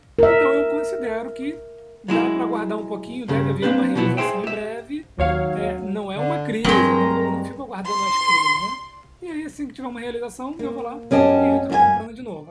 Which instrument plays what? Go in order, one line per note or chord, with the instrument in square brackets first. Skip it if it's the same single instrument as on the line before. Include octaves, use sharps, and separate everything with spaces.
[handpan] A#4 E5
[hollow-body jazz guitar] F#3 G#3 E4
G2 C#3
A#3 C4 D4 B4
B2 F3 F#3 B3 E4
G#4 A4 C5 E5 G5
G4 E5
[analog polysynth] D#2 C#5 F5 [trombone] F#3
[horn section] D3
[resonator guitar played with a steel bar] G2 G#3 [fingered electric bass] F#3 C4 [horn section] A#4 A#5
[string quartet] C6
[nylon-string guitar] A#3
F#2 C#4 G4 D#5 A5
F#2 F#4 G#5